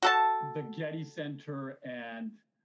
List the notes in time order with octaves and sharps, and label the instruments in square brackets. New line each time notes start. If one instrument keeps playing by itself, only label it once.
[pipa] F#4 A4 A5